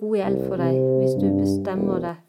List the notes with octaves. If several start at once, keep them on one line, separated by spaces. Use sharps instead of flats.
C2
C3
G2
E1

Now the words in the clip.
god hjelp for deg hvis du bestemmer deg